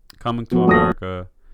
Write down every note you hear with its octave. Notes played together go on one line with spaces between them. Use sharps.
F3 B3 F#4
D#1 A3 A4 D#6 A#6